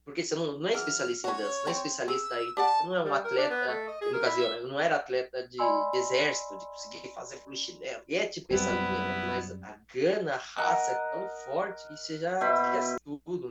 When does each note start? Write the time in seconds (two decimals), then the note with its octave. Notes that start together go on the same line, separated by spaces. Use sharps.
0.74 E3 F#3 G#4 F6
1.24 C#4 F#4 C#5
1.67 C4
2.08 G#4 E6
2.57 G4 D5 F#5 A5
3.04 G3
3.24 A#4
3.38 D4
3.50 B3
3.68 A3
3.88 D#5
4.02 G#4
4.13 A#4
4.25 E4
4.39 E5
5.58 D5 D#5 G#5 B5 C6 E6
8.51 F#2 G3 B3 C4 E4
10.58 A#4 D#5 F#5
12.41 B2 E4 C5 B5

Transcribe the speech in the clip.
Porque você não, não é especialista em dança, não é especialista aí, você não é um atleta no caso, eu, né, eu não era atleta de, de, exército, de conseguir fazer polichinelo. E é tipo essa linha, né? Mas a gana, a raça é tão forte que você já esquece tudo.